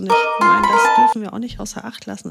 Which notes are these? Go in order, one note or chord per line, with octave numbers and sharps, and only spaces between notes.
A#4 D#5 D6
F4 C6
B5
A#4 D#5
A5